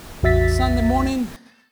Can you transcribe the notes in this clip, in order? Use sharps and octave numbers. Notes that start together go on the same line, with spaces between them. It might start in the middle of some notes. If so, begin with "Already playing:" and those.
A1 E2 F#4 E5 A6 B6